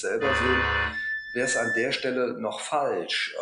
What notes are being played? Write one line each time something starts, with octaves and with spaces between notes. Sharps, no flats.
D2 G#2 G#4 B4 D5
A6